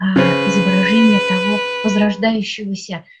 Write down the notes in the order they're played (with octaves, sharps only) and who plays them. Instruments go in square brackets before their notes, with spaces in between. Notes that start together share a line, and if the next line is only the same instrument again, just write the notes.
[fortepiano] C#3 C5 [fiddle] B4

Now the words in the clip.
изображение того возрождающегося